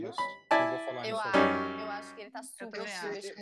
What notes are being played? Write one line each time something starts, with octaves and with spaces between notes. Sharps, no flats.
B5
E4 D5 G#5 A5
F#2 G3 C#4 D#4 D6